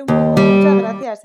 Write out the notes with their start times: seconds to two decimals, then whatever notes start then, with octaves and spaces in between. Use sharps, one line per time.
0.08 D#2
0.37 G3